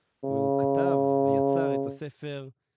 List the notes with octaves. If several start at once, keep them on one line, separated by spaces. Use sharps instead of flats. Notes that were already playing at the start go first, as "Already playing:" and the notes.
C#3